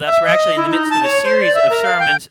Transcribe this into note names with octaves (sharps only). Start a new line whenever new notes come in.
E5
D#5
E4
D#4
A5
C#5
C5
D5
E5
A#4
F5
G5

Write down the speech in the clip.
us, we're actually in the midst of a series of sermons